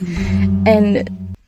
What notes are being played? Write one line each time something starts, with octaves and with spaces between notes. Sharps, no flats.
F#2 G3